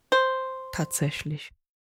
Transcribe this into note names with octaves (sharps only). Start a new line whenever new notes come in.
C5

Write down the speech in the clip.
Tatsächlich.